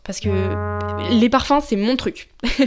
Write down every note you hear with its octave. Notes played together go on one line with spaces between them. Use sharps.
F#2 G#3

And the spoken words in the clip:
Parce que les parfums, c'est mon truc.